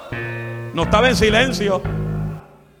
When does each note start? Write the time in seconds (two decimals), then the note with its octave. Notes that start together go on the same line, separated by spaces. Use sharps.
0.12 A#2
0.82 A#1
1.29 F1
1.84 G#1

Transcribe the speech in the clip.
No estaba en silencio.